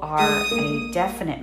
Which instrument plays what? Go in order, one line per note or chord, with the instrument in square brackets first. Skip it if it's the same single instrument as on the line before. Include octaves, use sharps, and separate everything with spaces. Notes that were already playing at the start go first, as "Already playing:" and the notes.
[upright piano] G#3 [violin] D#6
[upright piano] A#3